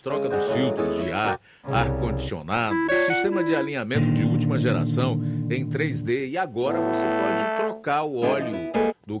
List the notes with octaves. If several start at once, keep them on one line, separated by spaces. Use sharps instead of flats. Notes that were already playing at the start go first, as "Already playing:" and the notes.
C#3 G#3
D3 G3 G#3 F#4 C5
A2 C#3 E3 F#3 G#3
G#3 B3 C#4 E4 A4
E4 C#5
D3 D4 F#4 A#4 D5 G5
C2 C#3
E4
F4 C#5 D5
F#5
E4
A#2 D3 D#3
A2 A3 B3
D3 G#3 B3 E4
F3 D#4
B3 E4
G3 G#3 A#3 G#4 A4 B4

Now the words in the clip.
troca dos filtros de ar, ar-condicionado, sistema de alinhamento de última geração em 3D e agora você pode trocar o óleo do